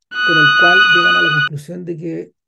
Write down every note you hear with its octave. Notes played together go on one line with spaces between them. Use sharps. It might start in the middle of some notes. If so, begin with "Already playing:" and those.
D#6 F#6